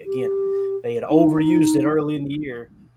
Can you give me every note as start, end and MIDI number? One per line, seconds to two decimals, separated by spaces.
0.06 0.76 67
1.10 1.88 63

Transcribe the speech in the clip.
Again, they had overused it early in the year,